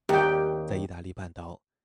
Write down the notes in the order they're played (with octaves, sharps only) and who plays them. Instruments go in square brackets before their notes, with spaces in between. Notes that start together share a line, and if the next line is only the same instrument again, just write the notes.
[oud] D#2 [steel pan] G4 G5